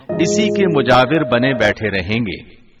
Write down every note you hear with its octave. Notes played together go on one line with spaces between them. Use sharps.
G#2 F3 G#3 D#5
D#5
D#5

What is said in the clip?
اسی کے مجاور بنے بیٹھے رہیں گے۔